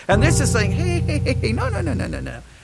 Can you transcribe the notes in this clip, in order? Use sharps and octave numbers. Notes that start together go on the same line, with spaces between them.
A#1 F2 C3